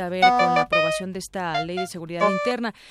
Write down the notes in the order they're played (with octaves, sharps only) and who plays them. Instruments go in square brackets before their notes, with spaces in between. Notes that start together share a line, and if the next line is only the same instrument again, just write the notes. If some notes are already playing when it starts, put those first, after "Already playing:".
[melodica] B3 [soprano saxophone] F#5
[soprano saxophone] D5
D5
D#5
F5
F5
[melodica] G#3 [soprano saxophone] D5